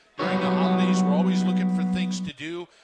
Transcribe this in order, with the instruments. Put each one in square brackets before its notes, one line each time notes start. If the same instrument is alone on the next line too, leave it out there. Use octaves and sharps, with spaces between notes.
[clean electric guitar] F#3 G3 B3 D#4 F#4 C#5